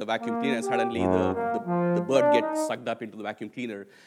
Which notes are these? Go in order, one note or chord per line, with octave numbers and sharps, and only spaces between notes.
A#3
G4
F#2
A#3
F3
D4
D#4